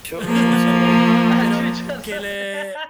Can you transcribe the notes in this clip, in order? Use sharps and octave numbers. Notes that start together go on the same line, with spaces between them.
F3 A#3